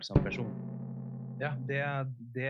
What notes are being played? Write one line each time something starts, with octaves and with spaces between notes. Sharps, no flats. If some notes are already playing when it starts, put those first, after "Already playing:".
C3 F#3 A3 A#3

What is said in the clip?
som person. Ja, det, det